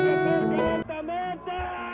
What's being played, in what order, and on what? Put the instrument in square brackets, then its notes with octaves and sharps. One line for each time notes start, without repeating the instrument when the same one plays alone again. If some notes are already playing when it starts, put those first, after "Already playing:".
Already playing: [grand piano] D3 E3 [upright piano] F#4
[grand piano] E4
E3
A3
[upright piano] B4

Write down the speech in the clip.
Se acerca lentamente.